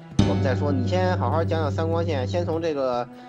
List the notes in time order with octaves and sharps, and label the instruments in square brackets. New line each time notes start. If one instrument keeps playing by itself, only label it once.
[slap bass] G2 F#3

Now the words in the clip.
我们再说。你先好好讲讲三光线，先从这个